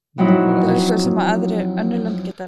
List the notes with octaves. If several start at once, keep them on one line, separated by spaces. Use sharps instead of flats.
F2 F#3 D#4 E4